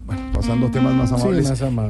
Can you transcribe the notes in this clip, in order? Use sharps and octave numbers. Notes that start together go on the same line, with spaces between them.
C4
A#3
C4